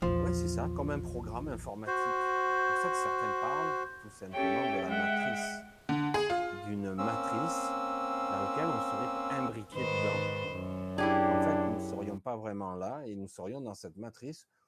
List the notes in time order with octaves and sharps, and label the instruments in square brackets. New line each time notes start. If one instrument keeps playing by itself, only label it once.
[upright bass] A#1 E2 [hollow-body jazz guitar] F3
[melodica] F#4 C5
[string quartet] C#4 G4 A4 C#5 E5 G5
G#3 E5 F#5 G5
[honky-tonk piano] D3
G#4
F4
[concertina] A#3 C4 C#4 E6
[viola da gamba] G#2 D#3 C5 [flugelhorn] B4
[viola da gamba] F#2
[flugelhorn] D4 [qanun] E4 G4 G#4